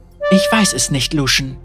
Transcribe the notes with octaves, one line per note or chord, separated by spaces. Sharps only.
D5